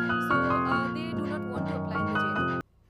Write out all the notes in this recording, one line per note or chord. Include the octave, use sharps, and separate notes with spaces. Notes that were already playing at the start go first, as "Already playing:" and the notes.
Already playing: A#2 F3 F6 G#6
D#6 F#6
F2 C3 F3 C#6 F6
C6 D#6
A#2 F3 C#6 F6
G#2 F3
F#2 D#3
G#2 D#3 C#6 F6
D#6 F#6
F2 C3 F3 D#6 F#6